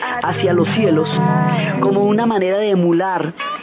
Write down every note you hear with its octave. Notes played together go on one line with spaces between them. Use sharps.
A2 D#3 G4 G#6
D3 G3 G#3
A4 E5
D3 E3 G3 C#4 F#4
D#5 A5 A#5 C6
B3 C4 F#4 B4 D5